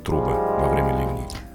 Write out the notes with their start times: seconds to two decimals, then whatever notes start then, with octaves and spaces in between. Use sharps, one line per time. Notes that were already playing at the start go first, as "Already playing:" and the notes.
0.11 G#2 F3 G3 G#3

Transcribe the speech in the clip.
трубы во время ливней.